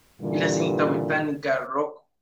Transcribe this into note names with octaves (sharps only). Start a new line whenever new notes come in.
G2 A#2 D3 E3 G3